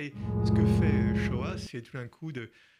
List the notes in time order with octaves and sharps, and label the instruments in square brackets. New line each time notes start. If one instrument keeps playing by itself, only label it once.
[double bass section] C2 F2 A2 G#3